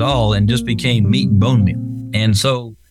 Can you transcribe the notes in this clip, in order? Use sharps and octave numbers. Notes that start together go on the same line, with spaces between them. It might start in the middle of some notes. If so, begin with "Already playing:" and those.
Already playing: D4
A#1
A#2
A#3
F3
C3
G3
C3
C4
A#2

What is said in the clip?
all and just became meat and bone meal. And so